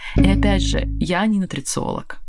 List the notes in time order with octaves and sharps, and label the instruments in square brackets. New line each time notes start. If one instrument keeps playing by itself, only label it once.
[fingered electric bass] G#1 B2 C#4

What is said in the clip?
И опять же, я не нутрициолог.